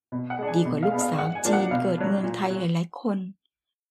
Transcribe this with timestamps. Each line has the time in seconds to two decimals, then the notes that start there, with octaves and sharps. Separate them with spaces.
0.12 B2
0.30 F#5
0.39 G#3 D4
0.48 G#5
0.65 B2
0.83 F5
0.91 G#3 B3 D4
1.01 F5
1.18 G#2 F#5
1.35 G#5
1.45 F3 A#3 D4
1.53 F#5
1.71 B2 F5
1.98 F#3 D4
2.23 A#2
2.50 F#3